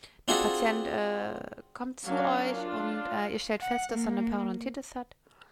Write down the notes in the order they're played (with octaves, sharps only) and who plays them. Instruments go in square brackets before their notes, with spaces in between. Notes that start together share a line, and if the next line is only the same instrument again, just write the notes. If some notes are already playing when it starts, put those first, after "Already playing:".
[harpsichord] C4 D4 F4 F#4 G#4 A4
[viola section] F#3 C#4 D4 A#4 F5
D4 F4
[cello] F#5
A#3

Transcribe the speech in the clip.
Der Patient äh, kommt zu euch und äh, ihr stellt fest, dass er eine Parodontitis hat.